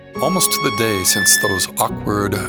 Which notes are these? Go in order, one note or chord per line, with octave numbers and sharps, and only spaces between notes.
C#6
A6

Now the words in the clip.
almost to the day since those awkward